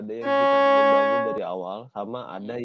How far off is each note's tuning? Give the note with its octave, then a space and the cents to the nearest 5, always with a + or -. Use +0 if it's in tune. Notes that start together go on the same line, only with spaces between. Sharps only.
C#4 +0